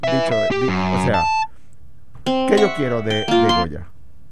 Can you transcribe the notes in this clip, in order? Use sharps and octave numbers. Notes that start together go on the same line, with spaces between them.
B4 E5
E5
G4
F#2
A5
C4
E5 F#5 C#6
G5
A#3 F4
C6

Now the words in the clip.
dicho, di- o sea, ¿qué yo quiero de, de Goya?